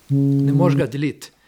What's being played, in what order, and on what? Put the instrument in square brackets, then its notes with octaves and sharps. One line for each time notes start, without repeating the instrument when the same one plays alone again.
[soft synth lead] C#3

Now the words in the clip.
ne moreš ga deliti.